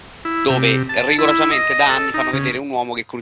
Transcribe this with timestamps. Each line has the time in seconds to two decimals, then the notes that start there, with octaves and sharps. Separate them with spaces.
0.25 E4
0.50 C3
0.89 A5
1.19 E4
1.51 D#5
1.90 A4
2.14 D#4
2.33 C#3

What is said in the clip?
dove rigorosamente da anni fanno vedere un uomo che